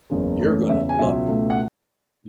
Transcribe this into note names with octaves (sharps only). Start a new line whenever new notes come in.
F#1 E2 C#3 G#3
F#2 E3 A3
E2 C#3 G#3 E5
G#5
C#2 B2 F#3 E5
C#2 B2 A3
F#5